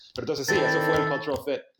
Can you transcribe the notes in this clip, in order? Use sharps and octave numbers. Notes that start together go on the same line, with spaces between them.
D#3 C4 D4 E4 A4 A6